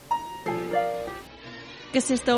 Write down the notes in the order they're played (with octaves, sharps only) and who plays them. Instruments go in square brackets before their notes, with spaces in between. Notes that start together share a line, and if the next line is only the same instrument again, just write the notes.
[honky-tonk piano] A#5
[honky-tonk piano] F3 C7 [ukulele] A4 G#5
[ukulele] A#4 D5 F5
G4